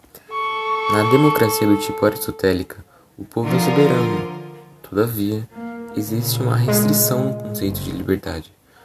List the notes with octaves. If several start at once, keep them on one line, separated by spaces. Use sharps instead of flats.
A4 C#6
D3 F3 F4 A#4
A#3
A#2 C#3
G#3
F#1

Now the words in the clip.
Na democracia do tipo aristotélica, o povo é soberano. Todavia, existe uma restrição no conceito de liberdade,